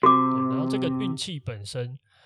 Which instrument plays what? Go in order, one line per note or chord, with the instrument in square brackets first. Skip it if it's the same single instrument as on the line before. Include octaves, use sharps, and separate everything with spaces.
[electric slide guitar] C3 [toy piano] F#4 D6